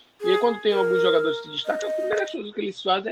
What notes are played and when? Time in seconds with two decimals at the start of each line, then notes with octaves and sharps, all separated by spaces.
0.21 G#4
0.70 A#4
1.66 D#5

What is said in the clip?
E aí, quando tem alguns jogadores que se destacam, a primeira coisa que eles fazem